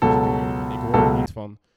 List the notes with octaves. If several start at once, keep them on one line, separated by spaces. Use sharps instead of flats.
C#2 B2 F#3 A4
C#2 B2 F#3 A4